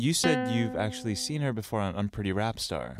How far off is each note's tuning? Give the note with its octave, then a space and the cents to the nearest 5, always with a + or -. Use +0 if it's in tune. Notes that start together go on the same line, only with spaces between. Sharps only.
B3 +45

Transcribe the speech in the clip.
You said you've actually seen her before on Unpretty Rap Star.